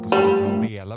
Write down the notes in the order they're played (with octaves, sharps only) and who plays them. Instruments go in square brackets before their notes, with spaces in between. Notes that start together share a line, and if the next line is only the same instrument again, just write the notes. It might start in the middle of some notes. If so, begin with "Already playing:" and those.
Already playing: [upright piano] A2 F3 A#3
[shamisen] G3
[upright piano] A2 F3 A#3